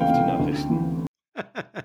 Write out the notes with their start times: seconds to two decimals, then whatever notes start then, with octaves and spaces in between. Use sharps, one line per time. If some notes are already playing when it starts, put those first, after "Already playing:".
Already playing: C#2 E3 A3 F5 G5
0.10 C3
0.40 D2
0.70 E3